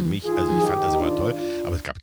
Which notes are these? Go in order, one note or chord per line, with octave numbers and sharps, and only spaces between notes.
G#2 D#3 F4 G#4
D#4 G4
D4 F4
D4 F4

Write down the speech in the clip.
mich. Also ich fand das immer toll, aber es gab